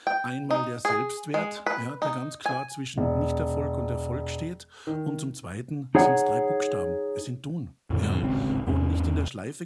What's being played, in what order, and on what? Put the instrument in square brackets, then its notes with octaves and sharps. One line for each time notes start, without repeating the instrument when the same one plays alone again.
[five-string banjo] G5
D#4
G#4
G#3
B4
D#4
G#5
[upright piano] E1
D#3
[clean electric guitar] D#4 G#4 C#5 F#5
[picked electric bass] F2 A2 D3
D1 G#1 C#3 C4
E2 G#2 C#4